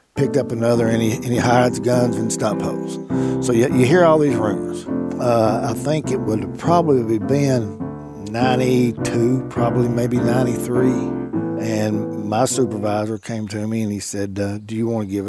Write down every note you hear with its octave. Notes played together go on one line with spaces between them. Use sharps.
B2 A3 D4 A4
E2 C3 E3 G3
E2 C3 E3 G3
E3 G3 C4
E3 G3 C4
C2 C3 E3 G3 C4
C2 C3 E3 G3 C4
F2 C3 F3 A3 D4
F2 C3 F3 A3 D4
C2 B2 A3 C4 F4
C2 B2 A3 C4 F4
G2 D3 A3
G2 D3 A3
D2 D3 A3
D2 D3 A3
C2 B2 B3 D4 F4
C2 B2 B3 D4 F4
C2 C3 F3 A3 D4
C2 C3 F3 A3 D4
A2 E3 B3
A2 E3 B3
B2 B3 F4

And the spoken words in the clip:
picked up another, and he and he hides guns and stump holes. So you you hear all these rumors. Uh, I think it would have probably been 92, probably maybe 93. And my supervisor came to me and he said, uh, "Do you want to give